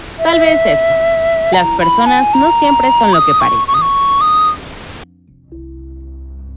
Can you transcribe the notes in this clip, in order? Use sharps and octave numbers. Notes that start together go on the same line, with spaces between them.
E5
A#5
B5
G#5
A#5
D#6
C#6
C#6
D#6
C#6
D#6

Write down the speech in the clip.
Tal vez esto. Las personas no siempre son lo que parecen.